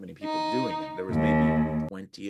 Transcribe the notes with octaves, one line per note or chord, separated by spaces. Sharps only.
D#4
D#2